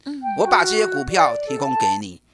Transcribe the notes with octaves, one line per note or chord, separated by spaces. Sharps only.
G5
F#4
D5
A4
A5